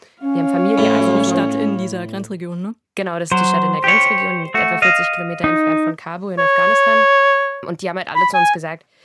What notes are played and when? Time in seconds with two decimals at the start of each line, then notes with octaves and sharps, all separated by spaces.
0.22 C#4 C#5 F5
0.78 A2
3.32 F#3 C5
3.84 G4 C#5
4.54 A3 F#4
4.82 D#5 F5
5.44 D#4
6.38 C#5
8.16 B5
8.34 G#5